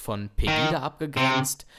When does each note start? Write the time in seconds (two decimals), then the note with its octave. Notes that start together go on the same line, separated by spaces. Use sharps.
0.47 D#3
1.17 C3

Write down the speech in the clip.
von Pegida abgegrenzt,